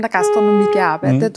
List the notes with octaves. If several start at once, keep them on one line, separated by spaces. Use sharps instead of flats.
G#4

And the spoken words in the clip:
der Gastronomie gearbeitet